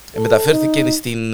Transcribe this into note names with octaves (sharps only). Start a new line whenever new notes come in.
A4
D#4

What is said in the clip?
μεταφέρθηκε στην